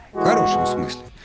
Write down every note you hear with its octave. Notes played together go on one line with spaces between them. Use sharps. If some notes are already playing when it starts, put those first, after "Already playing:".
A2 E3 G#3 F#4
B2 G#3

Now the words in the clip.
в хорошем смысле,